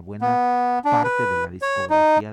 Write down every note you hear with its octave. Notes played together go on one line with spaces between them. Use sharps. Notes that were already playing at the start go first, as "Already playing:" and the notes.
B3
D4
B4
C#5
D#4